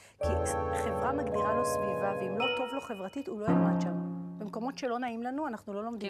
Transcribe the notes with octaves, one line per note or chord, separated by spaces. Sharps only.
E2 G2 A#2 C#3 A4 C#5 D5 G5
D#5 G#5 C6
B3 A#4 A#5 E6 D#7 F#7
F3 C#4 D#4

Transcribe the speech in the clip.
כי חברה מגדירה לו סביבה, ואם לא טוב לו חברתית, הוא לא ילמד שם. במקומות שלא נעים לנו, אנחנו לא כי לומדים.